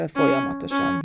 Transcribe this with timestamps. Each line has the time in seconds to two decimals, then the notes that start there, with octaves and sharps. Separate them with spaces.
0.16 C#4
0.71 C#4